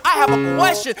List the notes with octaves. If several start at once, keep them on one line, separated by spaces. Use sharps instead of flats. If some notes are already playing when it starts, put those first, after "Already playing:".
G#4
C#3
F3
G#3